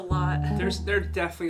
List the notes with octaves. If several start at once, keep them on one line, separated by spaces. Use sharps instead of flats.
D#2 D3
G#3
F#3 A#3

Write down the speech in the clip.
lot. there's there are definitely